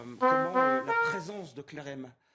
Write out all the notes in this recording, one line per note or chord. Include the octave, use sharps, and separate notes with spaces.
C4
C4
A#4